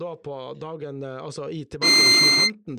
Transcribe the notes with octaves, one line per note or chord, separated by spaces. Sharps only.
C7